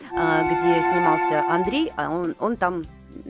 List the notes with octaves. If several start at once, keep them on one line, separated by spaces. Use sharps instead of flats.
F4 F#5 A5